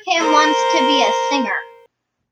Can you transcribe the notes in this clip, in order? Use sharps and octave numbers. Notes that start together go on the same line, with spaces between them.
A#4 C5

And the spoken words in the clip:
him wants to be a singer.